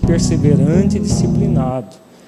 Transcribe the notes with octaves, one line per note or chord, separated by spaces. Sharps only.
G#1 F#2 B2
B2 D#3 F#3 A3
E2 G#3
D#1 B1 A#2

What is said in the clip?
perseverante e disciplinado.